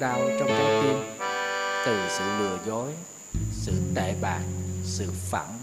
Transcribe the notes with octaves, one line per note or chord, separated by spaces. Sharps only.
A3 C#5
E4 A4
G3 B3 D5
A1 G#2
F#2 C#3 F3 F#3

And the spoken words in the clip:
đau trong trái tim. Từ sự lừa dối, sự tệ bạc, sự phản